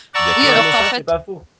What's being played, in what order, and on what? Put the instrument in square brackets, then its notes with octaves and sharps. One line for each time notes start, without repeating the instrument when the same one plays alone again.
[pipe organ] D5 F#5 A5 A#5 C#6 E6